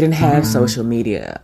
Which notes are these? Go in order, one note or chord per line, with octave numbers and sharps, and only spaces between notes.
B2
D#3
A2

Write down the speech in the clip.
didn't have social media.